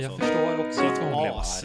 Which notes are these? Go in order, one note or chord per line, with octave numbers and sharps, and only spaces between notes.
B3 D#4 A#4
G#3 C#4 F#4 C#5